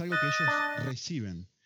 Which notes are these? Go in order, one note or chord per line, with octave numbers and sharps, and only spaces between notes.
D#5 F#6 A6
D4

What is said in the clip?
algo que ellos reciben.